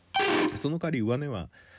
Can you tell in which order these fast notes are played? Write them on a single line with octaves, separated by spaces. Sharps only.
G5 G#4 G4 F4 D#4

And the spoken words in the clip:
その代わり上値は、